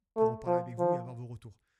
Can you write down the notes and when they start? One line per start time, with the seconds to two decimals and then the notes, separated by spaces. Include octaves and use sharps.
0.17 A3
0.47 F3
0.79 F3